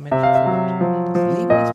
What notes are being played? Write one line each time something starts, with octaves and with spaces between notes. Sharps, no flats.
C3 E5
F5
E5
F#3
F3
F3
A#2 D#5